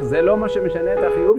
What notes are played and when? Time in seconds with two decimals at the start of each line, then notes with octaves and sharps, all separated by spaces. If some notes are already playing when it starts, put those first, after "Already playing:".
Already playing: G#4
0.12 B4
0.97 G#4